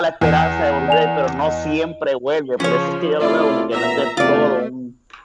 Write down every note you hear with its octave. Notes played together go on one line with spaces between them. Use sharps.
E2
D5 G#5 F7
D#5
C#3 F3 C#4 C#5
C2 A3 E4 F4 D5
A1 A#2 B3 E5 A#5
E2 C3 A3 F4 D5